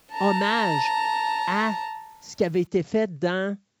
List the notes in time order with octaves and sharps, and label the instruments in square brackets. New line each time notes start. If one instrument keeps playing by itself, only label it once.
[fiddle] A5 A#5